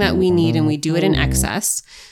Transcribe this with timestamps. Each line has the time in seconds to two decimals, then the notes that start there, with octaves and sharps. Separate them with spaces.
0.02 E2
0.30 G2
0.43 A#2
0.89 D#3
1.14 C2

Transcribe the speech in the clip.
that we need and we do it in excess,